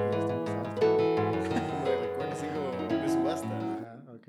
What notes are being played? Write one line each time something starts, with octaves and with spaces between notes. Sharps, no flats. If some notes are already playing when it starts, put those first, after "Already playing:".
Already playing: G#2 G#4 B4
E3
E3
G#2
G#2
B4
E3 F#4 A4
E3
G#2
F#2
D#3
F#2
F#3 G#4 B4
F#2
D#3
F#2
F#3
F#2
D#4
D#3 C#4 E4
F#2
F#3
A2
F#3